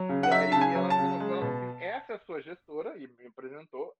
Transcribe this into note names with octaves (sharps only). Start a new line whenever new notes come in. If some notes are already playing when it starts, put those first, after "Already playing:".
Already playing: F#3
C#3
F#5
F#3 E5
C#3 A5
G#5
F#3
A5
C#3
G#3
B2